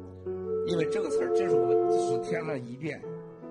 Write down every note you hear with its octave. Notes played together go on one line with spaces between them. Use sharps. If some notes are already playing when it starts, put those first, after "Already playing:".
A4
F4